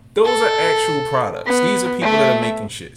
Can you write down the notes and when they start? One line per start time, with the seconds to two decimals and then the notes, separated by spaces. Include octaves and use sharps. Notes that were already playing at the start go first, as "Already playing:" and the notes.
0.25 A4
1.47 B3
2.01 A3 E5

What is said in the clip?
Those are actual products. These are people that are making shit.